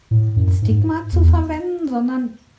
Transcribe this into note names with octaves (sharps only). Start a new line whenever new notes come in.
A2
F#2
G#2
E2